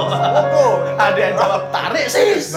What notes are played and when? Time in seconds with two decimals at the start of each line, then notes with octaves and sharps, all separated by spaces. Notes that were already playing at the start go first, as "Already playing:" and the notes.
Already playing: C#3 F#3 C4 D#5
0.14 F5
0.43 C#5
0.71 C5
1.01 C#5